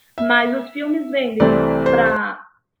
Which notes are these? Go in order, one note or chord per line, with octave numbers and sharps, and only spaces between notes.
E5
C2 C3 E3 A3 C4 D5
C5